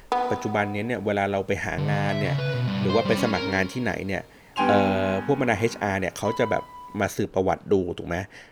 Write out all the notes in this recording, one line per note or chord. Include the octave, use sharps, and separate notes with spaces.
B3
D3
E5
C#3
B4
B2
G2
C5
G3
C#4
A#4
G2 B3 G5 G#5 C6 F7
B5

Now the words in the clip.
ปัจจุบันนี้เนี่ยเวลาเราไปหางานเนี่ยหรือว่าไปสมัครงานที่ไหนเนี่ย เอ่อพวกบรรดา HR เนี่ยเขาจะแบบ มาสืบประวัติดูถูกไหม